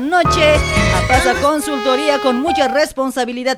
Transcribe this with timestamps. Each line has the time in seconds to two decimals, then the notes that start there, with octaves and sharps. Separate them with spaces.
0.25 D#1 A3 D#6
0.70 D#5
1.10 C5 C#7
1.59 G#4
2.47 G5